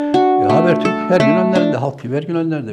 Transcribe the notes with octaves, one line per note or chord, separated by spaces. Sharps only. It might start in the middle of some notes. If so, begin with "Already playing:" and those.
Already playing: D4
F#4
A3
A4
A3
D4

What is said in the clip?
E, Habertürk her gün önlerinde, Halk TV her gün önlerinde.